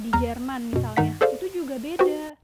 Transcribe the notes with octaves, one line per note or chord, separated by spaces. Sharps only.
E2 A#5 F6
F#2 B2
G2 D#3 D#4 F#5 B6
G#4 A4 C5 D5 F5
F#4 G4 B4 C5 G5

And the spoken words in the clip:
di Jerman misalnya. Itu juga beda.